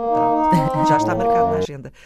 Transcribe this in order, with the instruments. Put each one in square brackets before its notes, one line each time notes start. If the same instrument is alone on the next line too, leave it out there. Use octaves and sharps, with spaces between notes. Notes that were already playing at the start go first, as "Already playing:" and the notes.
Already playing: [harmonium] A#3
D#4
D#4
C4
D#4
A2
A#3
F#2